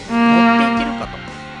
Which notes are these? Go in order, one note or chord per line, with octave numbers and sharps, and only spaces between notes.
A#3